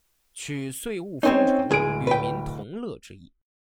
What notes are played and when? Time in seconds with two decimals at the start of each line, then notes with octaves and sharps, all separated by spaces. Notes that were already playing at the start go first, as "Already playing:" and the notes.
1.23 C4 C#4 D#4 C5 C#5
1.71 D1 G#3 G#4 D7
2.07 B4 G5